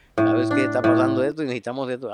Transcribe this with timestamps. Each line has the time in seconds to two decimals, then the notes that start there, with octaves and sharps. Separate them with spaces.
0.18 A2
0.51 D4
0.84 A2